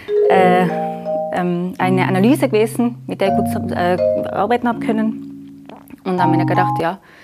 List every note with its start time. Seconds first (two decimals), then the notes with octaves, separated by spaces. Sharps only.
0.08 G#4
0.16 A#4
0.25 C5
0.33 A#2 F3 A#3 F4 A#4 C#5
0.70 D#5 G5
1.06 D#5 G5
1.79 C3 G3 C4 F4
3.25 G2 D#3 A#3 C#5 F5
3.98 C5 D#5
4.71 D#3 G#3 C#4 F4
6.18 C3 G3 C4 D#4 G5 A#5
6.54 G#5 C6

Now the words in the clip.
äh, ähm, eine Analyse gewesen, mit der ich gut äh, arbeiten habe können. Und dann habe ich mir gedacht, ja,